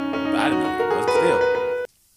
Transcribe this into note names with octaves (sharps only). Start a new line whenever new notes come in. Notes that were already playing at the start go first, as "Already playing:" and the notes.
Already playing: C#4 D#4
C#4
D#4
D#4
F#4
F#4
A#4
G#4
B4
A#4
B4
B4
B4